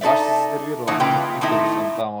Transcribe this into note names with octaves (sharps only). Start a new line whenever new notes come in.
D#4 A4 C5 D5 E5
E3 F3 A#3 D#4 F#4 C#5
C#3 A#3 F4 B4 G5
A2 D#3 A3 C4 D#4 E4